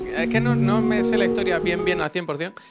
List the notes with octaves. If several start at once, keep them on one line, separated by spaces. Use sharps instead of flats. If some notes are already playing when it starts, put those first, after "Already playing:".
F#4
A#3
C#3
A#3
F#4
F#4
A#4
F#4
G#4
G#4
G#3
G#4